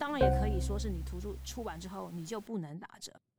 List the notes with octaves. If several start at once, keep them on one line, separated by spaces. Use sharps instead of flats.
C2 C5 F#5